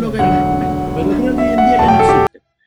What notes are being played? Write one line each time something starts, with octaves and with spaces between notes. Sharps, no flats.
E1 D2 D3 F#3 F#5
D2 D3 F#3
E5
F#5
E2 B2 F#3 A5
G5
A4
G4